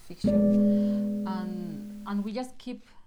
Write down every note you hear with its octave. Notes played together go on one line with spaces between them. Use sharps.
G#3 B3 D5